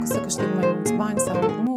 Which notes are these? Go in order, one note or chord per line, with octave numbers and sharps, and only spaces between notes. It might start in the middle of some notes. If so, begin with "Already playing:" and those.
Already playing: D#2
C5
C#5
D#3 G#3 C5
C5
D#2 G#4
C5
C#5
D#3 G#3 C5
A4
G#4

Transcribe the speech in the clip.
să câștig mai mulți bani sau nu